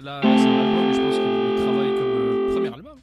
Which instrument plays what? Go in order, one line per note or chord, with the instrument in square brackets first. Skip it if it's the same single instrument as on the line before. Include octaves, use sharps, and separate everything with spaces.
[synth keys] A3 C4 [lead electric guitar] G4 A4